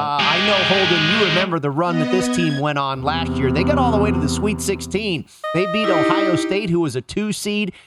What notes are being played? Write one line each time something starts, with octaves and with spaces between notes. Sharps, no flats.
G#3 G4
B3 D#5
G#6
E2 C3
D#5
D#4 E4 G4